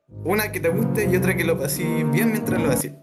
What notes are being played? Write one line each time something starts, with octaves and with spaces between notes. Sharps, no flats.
G#1
A#2 C#3 F3 F#3 B3
C2 F2 F#3
C3 D#3 A#3
F#1 B1 A2 D#3 A#3 C#4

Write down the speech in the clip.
una que te guste y otra que lo pases bien mientras lo haces.